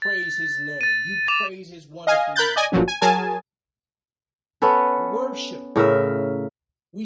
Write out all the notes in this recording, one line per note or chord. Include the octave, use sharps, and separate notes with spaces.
A6
A6 D#7
D6 A6 E7 F7
D#5 F5 G#5
A#4 B5 F#6 G6 A6
D5 D#5 G#5
G1 A#2 F3 F#3 C#4
G#5
F#3 G#4 A#4 G#5 A5
B3 C#4 A4 B4
A2 C#3 A#4 E5